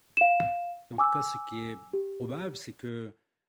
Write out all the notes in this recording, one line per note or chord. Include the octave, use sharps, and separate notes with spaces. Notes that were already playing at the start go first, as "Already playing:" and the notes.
F5 E7
G#5 D6 E6
G4